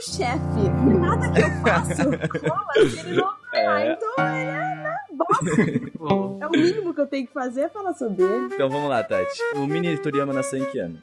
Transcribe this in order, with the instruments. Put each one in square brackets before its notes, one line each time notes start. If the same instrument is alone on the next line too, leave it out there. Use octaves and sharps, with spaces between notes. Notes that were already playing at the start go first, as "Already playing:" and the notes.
[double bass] F2 D3
[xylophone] E5 F5
[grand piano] D#3 F#5 F6
[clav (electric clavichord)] G3
[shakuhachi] F#4
G4
A5
E5
C#5
A#4
G#5
G4
G4
G#4
C#5
C#5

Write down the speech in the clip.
chefe. Nada que eu faço rola se ele não falar. É. Então ele é, né. É o mínimo que eu tenho que fazer é falar sobre ele. Então vamos lá, Tati. O Mini Toriyama nasceu em que ano?